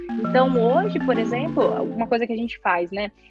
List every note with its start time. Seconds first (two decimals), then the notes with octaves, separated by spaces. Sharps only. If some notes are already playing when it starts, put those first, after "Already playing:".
Already playing: F4
0.09 A#3
0.25 F3
0.39 F3
0.55 F3
0.69 C4
0.85 F3
1.00 C4
1.15 A#3 E4 G4
1.31 D3
1.46 D4
1.61 F3 A4 C5
1.76 C4
1.91 A3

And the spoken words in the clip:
Então, hoje, por exemplo, uma coisa que a gente faz, né?